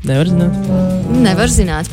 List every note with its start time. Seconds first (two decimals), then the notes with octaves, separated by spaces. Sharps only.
0.25 C#2 C#3 G3
0.64 D2 C#3 F#3
1.03 F#2 C#3 E3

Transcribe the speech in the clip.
Nevar zināt. Nevar zināt.